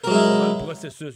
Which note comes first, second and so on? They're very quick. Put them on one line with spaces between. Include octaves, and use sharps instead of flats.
A#4 F#3 G#3 E4